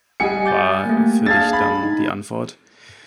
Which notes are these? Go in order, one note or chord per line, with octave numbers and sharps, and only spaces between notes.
G3 D#5 F#5 G#5 C#7
D6 G6 A6
A3 A#3
D4 G#4 F5 A5 G#6 A6
B5
D#4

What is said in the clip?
war für dich dann die Antwort.